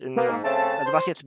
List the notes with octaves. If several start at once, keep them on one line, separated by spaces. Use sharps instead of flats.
A#3 B3
G#2
C#3 A3 C4 A5
C5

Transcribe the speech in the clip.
in, also was jetzt